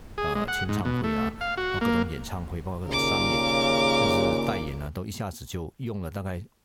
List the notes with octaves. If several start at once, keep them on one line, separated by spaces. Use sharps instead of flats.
G#4
G#3
F#5
G#2
B2
A3
F5
F#4
A#3
D#2 A#2 C#3 A#4 D6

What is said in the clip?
呃签唱会啊，包括各种演唱会，包括各种商演，甚至代言呢，都一下子就用了大概